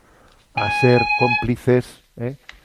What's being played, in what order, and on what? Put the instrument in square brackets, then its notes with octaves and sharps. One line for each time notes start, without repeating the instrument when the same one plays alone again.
[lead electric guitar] G#5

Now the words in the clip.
a ser cómplices ¿eh?